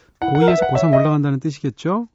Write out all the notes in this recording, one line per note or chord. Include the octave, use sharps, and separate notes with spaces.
E4 F#5
F#5
A#4
E5
B4
F#5
C#5 E5
D#5 E5